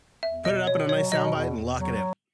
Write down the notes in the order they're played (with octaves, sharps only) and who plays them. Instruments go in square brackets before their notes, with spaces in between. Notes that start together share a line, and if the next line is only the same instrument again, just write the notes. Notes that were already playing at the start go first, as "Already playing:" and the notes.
[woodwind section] E2 [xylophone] E5
[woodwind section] B2 [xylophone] D#5
[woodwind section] B2 [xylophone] C#5
[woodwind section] F#3 [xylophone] C#5
[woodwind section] B2 [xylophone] D#5
[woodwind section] E2
E2
F#3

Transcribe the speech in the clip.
Put it up in a nice soundbite and lock it in.